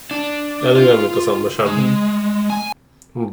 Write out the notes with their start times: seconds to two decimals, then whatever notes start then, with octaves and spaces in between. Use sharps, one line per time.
0.11 D4
0.76 F4
1.66 G#3
2.50 G#5